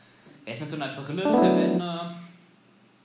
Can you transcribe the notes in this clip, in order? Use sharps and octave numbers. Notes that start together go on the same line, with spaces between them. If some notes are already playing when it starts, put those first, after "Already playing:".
F#3 A3 B3 D4 E4